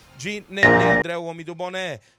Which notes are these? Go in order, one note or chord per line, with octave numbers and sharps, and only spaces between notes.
A#1 A#2 A#6